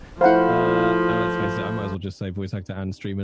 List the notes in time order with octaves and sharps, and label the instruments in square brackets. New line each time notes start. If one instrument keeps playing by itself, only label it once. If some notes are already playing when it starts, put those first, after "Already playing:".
[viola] F3 [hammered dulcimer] A3 B4 [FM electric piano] E4 F5 [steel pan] C5 F#5